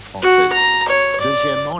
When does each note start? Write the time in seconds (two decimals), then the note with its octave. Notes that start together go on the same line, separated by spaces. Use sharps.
0.23 F#4
0.53 A#5
0.89 C#5
1.21 D5